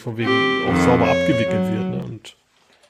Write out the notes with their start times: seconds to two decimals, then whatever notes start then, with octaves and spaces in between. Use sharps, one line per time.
0.22 C4 G4
0.66 F2 D#3
1.03 C#5
1.47 F#3